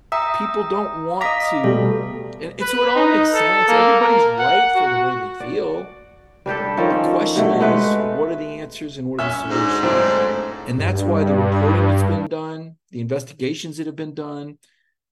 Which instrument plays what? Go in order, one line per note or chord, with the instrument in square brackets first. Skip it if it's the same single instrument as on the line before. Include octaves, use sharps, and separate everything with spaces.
[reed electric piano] E5 [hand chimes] G5 A#5 D#6
[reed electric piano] D#5 A#5 [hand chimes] F5 D6 B6
[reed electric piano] B2 G3 A3 [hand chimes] A4
[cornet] B4
D#4
A4
A#3
A#4
F#5
F#4
[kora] D5
G3 D4 G4 A4
D#3 F3 C#4 A4
G2 B2 A3
G#3 A3 B4 F#5
[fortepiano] C#4 E5
[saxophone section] D2 G#2
[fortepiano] A2 F#3 C4
[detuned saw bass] G2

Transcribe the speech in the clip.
people don't want to. And, and so it all makes sense. Everybody's right for the way they feel the question is what are the answers and what are the solutions and that's why the reporting that's been done the investigations that have been done